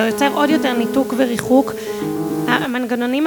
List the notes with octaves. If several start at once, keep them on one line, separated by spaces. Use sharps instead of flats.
G#3
B3
A3
G#3
A3
G#3
D#3
E3
D#3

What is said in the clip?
יוצר עוד יותר ניתוק וריחוק. המנגנונים